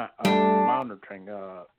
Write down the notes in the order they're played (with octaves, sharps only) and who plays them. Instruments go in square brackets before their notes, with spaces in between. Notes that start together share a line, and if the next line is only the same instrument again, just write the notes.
[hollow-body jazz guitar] G3 [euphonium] A3 [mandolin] D4